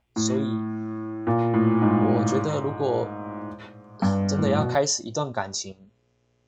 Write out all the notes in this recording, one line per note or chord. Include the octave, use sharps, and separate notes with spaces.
A2
A#2
A2
G#2
G2
A2
B2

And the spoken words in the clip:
所以我觉得，如果真的要开始一段感情，